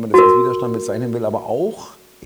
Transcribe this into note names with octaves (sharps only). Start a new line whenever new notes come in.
F#4 A#4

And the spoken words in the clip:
man das als Widerstand bezeichnen will, aber auch